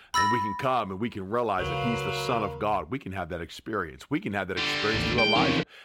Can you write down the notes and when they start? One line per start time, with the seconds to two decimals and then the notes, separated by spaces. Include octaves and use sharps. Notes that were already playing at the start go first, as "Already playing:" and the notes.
0.14 B5 E6 A6 A#6
1.58 C#2 F#3 A#4 B4 F5
4.57 D3 G3
4.94 A1 D#2
5.18 G#3 G5
5.35 E2 C3 D#3 F3 C#4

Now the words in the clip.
And we can come and we can realize that he's the son of God. We can have that experience. We can have that experience through Elijah.